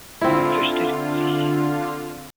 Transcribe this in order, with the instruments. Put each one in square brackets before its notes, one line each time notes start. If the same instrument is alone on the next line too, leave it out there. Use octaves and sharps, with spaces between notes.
[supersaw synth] D3 F4 [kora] C4 E4